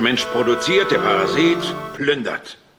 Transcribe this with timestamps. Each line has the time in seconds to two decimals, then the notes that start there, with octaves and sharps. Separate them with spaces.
0.17 A3 B4 E5 C#6
0.92 D3 F3 G4 C5 D#6